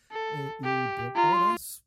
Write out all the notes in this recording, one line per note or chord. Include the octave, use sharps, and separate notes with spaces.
A4
G4
F4 A#5
C6